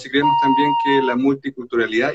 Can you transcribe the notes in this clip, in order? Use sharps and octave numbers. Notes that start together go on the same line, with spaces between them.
A#5